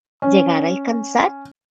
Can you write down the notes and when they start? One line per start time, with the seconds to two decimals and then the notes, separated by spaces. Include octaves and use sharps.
0.22 C#4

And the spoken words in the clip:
llegar a alcanzar,